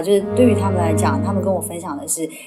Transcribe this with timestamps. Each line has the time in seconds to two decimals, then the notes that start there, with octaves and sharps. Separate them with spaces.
0.21 G2 G#3 A#3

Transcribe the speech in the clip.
就是对于他们来讲，他们跟我分享的是，